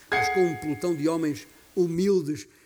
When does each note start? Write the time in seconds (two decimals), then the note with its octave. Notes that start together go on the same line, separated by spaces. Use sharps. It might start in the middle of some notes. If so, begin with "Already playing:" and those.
0.12 G#4 F#5 G#6 C7 C#7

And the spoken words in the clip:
mas com um pelotão de homens humildes